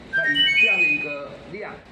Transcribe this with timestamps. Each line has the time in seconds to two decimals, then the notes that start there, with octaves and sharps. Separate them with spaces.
0.13 G6
0.24 A#6
0.35 F#7
0.46 C#7
0.57 D#7